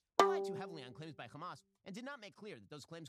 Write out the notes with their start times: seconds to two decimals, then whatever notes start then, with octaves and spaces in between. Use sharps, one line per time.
0.19 G3